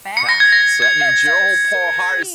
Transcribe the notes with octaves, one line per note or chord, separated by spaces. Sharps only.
C#7
A#6
G#6
A#6
G#6